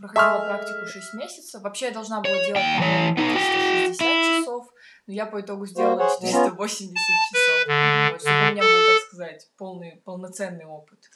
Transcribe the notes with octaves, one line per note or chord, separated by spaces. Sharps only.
G#3 A3 E5 F6
C#5
D#2 G5
E3 C#5
B3 D#4
F#4 G5
E4
A#3 F#4 C5
G#4 C5 C#5 F#5
B2 F#3
B3 C#4 F4 A#5
A5
B4
D3
D3
A4